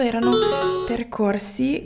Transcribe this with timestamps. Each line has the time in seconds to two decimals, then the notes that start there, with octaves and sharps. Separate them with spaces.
0.23 F#4
0.32 A4
0.42 G#4
0.52 C#4
0.62 F#4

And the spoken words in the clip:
erano percorsi